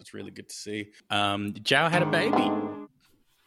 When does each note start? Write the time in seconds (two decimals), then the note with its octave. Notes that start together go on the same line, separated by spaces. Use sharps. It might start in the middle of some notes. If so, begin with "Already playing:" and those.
1.93 G#2 D#3 G#3 D4
2.33 A3 B3 C4 D#4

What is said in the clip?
It's really good to see. Um, João had a baby.